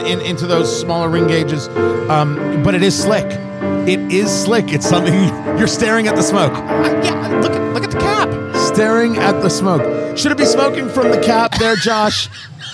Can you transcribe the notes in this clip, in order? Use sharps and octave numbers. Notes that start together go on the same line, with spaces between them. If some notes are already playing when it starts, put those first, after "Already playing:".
Already playing: F3 A#3 F4 A4
F3 A#3 F4 A4
F3 A#3 F4 A4
F3 A#3 F4 A4
D3 G3 D4
D3 G3 D4
D3 G3 D4
D3 G3 D4
F2 D3 A3 D#4
F2 D3 A3 D#4
F2 D3 A3 D#4
F2 D3 A3 D#4
D3 A3 C4 F4 C5
D3 A3 C4 F4 C5
D3 A3 C4 F4 C5
D3 A3 C4 F4 C5
F3 A#3 D4 A4 D#5
F3 A#3 D4 A4 D#5
F3 A#3 D4 A4 D#5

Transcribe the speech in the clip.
in, into those smaller ring gauges. Um, but it is slick. It is slick. It's something you're staring at the smoke. Uh, yeah, look at look at the cap. Staring at the smoke. Should it be smoking from the cap there, Josh?